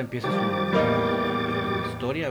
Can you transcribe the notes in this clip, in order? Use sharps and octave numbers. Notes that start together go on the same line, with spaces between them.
D#3 F3 G3 G4 D6 A6
E2 A2 G3 A#3 D#4